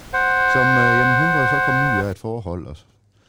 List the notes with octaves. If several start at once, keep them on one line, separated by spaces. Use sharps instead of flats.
C5 F#5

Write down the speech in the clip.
som, øh, jamen hun var så kommet ud af et forhold, og